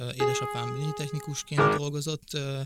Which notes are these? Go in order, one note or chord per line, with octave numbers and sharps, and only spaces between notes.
G#4
G#1 G#3 A#4 D6